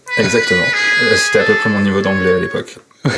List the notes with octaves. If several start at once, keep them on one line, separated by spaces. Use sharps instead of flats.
B4
B4
G#4
A4
C#5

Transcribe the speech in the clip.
Exactement. C'était à peu près mon niveau d'anglais à l'époque.